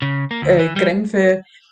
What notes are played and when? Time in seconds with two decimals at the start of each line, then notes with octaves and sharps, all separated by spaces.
0.02 C#3
0.31 A#3
0.42 D2
0.59 E3
0.76 G3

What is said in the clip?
äh, Krämpfe